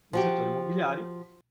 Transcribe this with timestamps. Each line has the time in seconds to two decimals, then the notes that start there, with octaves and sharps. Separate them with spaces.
0.13 F3 F#4 G4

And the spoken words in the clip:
O setor imobiliário